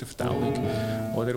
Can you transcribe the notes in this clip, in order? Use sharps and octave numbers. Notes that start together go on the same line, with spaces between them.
B2
C#3
C#3
B2
A2